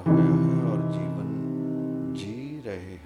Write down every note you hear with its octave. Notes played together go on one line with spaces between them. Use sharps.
C3 D#3 E3